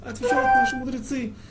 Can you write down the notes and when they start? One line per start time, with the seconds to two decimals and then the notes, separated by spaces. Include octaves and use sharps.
0.23 B4
0.29 G5
0.36 C5
0.42 G5